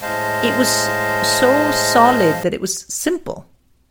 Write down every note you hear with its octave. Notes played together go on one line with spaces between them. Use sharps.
A2 G#3 C5 D#5 F5 A5